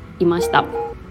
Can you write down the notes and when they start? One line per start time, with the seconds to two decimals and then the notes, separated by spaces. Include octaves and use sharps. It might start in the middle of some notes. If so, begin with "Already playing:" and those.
0.22 E4
0.38 A#4 E5 G5
0.57 D4 E4 F4 B4
0.72 A#4 G#5